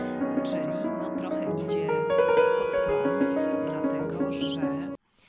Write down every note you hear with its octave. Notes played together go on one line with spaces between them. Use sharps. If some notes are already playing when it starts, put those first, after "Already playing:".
Already playing: F#2 D#3 G#3 B3 D#4
C#4
C#4
D#4
D#4
E4
D#4
C#4
D#4
F#2 E3 G#3 G#4
G#4
A#4
C#5
B4
A#4
B4
C#5
G#4
C#4
C#4
D#4
C#4
D#4
C#4
E2 C#3 G#3 A#4
C#4
C#4
C#4